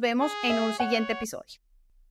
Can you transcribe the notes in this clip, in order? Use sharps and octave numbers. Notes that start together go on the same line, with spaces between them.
G#4
E5
C#5 F#5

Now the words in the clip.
vemos en un siguiente episodio.